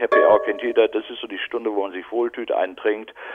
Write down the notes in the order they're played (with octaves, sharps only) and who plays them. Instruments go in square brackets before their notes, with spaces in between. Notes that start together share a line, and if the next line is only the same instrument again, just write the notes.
[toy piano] G4 A4 D5 D#5